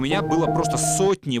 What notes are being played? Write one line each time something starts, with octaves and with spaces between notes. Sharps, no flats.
D#3 G5
G5
D#3 F5
F5
F5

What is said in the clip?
меня было просто сотни